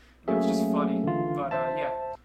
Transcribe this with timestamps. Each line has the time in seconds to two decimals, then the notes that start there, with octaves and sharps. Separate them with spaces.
0.28 F#3 A3 A#3 C#4 G#4 E5
1.04 D3 E3 F4
1.51 C5 E5 A5